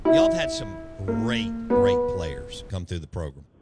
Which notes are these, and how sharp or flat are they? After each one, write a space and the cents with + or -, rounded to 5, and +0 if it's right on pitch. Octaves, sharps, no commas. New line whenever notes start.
E4 -20
A#3 -30
B3 -20